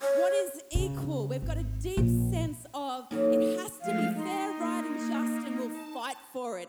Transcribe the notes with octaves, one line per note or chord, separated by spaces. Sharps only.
C#5
C#3
G#1
A#1
E3 F#3 A#3 C#4 D#4 A4
F3 G#3 A3 F5
D#4 C6
A#3
A5